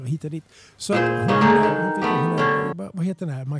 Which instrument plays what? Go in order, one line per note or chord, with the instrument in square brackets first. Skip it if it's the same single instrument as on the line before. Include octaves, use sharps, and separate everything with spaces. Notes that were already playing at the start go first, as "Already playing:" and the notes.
[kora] A#2 G#4 C5
G#2 C#3 C#4 D#5
D3 G#3 D#4 G#4
D#3
A3 B3 G4
D3 C#4